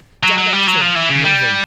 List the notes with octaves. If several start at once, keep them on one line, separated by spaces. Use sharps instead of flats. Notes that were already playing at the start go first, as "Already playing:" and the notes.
F#3
F#3
G3
F#3
F3
E3
C#3
G3